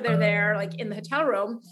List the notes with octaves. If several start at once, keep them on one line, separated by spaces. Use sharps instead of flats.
E3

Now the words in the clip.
they're there like in the hotel room.